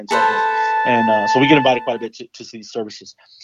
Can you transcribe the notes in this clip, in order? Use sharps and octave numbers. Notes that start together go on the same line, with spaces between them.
A4 B4 C5 A5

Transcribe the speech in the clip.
antonio and uh, so we get invited quite a bit to, to these services